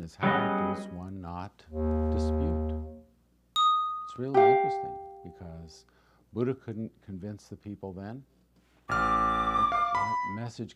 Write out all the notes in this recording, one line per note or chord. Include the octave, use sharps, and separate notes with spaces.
F#3 G3 B3 C#4 G#4 D#5
D#2
D#6
G4 F5
A1 D6 F6
F5
B5